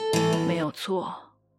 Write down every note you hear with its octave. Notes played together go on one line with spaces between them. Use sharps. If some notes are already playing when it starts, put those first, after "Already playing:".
Already playing: A4
E3 A3
E2